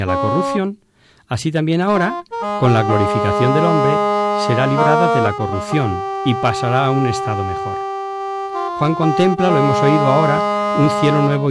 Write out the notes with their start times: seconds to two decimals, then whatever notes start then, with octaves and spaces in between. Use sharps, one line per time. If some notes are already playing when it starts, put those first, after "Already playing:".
0.07 C#4
1.95 F4
2.32 A#4
2.42 G#3 G#4
2.65 G4
2.89 G#3 G#4
4.77 A#3 A#4
5.24 G#4
5.39 G4
5.51 G#3 G#4
5.71 G4
8.54 F4
9.02 G4
9.38 G4
9.48 G#3 G#4
11.31 G#4